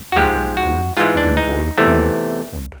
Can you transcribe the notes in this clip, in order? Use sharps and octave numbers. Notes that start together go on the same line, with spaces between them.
F#4
G#2 F3 G#3 G4
F#4
G#2 E3 G#3 F4
D4
D#4
E2 C3 E3 A3